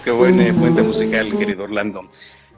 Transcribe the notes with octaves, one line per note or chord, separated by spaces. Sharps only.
F#3
F3
E3
A3
A3
G#3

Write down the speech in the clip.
Qué buen eh, puente musical, querido Orlando.